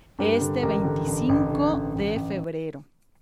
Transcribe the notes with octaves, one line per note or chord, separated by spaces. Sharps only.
G2 G4 A#4
D3
A1 G4 A#4
D3
A1
A1
D3
A1
A1
A1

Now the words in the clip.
este 25 de febrero.